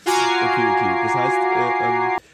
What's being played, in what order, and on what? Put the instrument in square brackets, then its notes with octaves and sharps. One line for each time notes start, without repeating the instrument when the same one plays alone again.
[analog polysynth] F4 F#4 G#5 A#5 D6 C7